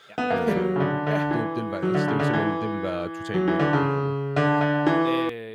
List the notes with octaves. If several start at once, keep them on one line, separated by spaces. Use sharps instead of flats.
B3
A#3
G3
F#3
C#3
D3
D3
E3
F#3
D3
C#3
D3
E3
F#3
E3
D3
C#3
D3
D3
E3